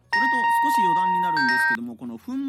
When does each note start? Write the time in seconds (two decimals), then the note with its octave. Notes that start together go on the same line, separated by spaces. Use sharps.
0.13 A#5 A#6
0.44 A#5
0.75 A#5
1.06 A#5
1.37 A#5 G6
1.49 A#6
1.60 G6